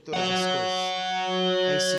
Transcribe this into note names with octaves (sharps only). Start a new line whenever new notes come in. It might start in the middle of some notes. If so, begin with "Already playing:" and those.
C#5 F#5